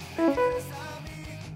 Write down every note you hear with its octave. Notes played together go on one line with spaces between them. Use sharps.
E4
C#4
B4